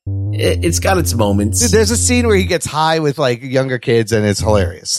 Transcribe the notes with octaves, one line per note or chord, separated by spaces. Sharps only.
G2
G#2
F2
F2
F2
F2
G2
G2
F#2
F2
F2
F2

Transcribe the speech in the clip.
it, it's got its moments. Dude, there's a scene where he gets high with like younger kids, and it's hilarious.